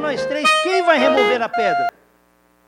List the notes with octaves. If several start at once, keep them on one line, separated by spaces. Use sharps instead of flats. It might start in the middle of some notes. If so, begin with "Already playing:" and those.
Already playing: D#2 D#3 G#3
C5
D#5
F5
A#2 A#3 D#4 D#5
G#4
F5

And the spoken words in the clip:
nós três, quem vai remover a pedra?